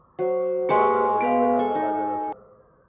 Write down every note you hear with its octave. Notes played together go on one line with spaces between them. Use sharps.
F#3 C5
G#3 A#3 G4 B4 C#6 D6
B3 B4 F5
A4 G#5
D#4